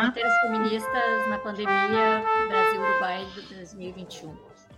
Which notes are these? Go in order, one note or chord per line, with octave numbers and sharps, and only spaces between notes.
F5
A4
C5
G4
A4
A4
A4
C5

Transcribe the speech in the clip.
Fronteiras Feministas na Pandemia Brasil-Uruguai de 2021.